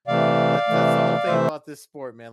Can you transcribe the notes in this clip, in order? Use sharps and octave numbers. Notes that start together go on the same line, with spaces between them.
C3 E3 A3 D5 F5
C3 E3 A3
C3 E3 A3 C5 E5